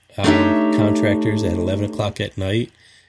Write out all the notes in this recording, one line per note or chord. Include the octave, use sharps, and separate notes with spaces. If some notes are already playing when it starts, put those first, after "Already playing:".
A3 D4 D#4 G4 C#5 E5